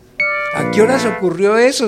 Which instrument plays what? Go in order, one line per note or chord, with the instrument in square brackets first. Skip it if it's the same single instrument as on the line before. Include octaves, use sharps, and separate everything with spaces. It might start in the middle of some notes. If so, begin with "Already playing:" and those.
[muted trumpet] D5 [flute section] F6 [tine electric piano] C#7
[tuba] A#1 [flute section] B4 F5
[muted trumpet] A3